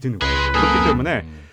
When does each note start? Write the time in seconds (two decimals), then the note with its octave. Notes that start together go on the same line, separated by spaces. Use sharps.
0.22 C#2 G#4 B4 C6
0.55 A#3 G#4 A4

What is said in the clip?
드는 거죠. 그렇기 음. 때문에